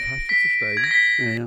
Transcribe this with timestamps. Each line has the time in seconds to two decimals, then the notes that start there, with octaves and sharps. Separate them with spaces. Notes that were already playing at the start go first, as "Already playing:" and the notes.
Already playing: A#6 D7
0.29 B6
0.77 G#6
0.84 A#6
0.91 B6